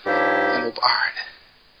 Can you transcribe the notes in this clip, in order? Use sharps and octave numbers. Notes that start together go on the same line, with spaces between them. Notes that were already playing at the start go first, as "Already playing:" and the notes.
G2 F3 D#4 E4 G4 C#5